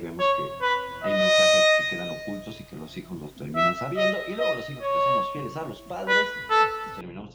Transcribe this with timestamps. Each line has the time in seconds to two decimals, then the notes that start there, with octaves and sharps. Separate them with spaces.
0.19 C#5
0.62 B4
1.04 D#5
3.56 E5
3.98 D#5
4.40 D#5
4.82 C#5
6.08 B4
6.50 A4